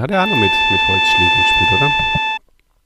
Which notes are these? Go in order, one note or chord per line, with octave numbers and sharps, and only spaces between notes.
A5